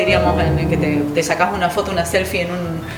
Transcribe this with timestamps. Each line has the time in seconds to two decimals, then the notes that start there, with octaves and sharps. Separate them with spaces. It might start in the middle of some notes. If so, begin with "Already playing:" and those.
Already playing: D#5
0.08 E1
0.25 D#3
0.41 D2
0.59 F3
0.75 D3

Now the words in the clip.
diríamos, en que te, te, sacas una foto, una selfie en un,